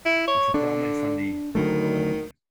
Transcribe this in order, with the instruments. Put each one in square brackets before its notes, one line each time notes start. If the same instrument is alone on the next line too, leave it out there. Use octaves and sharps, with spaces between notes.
[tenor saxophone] E4
C#5
[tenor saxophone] D3 [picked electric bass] D4
[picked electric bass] D3 F#3 A3 [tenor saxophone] D#3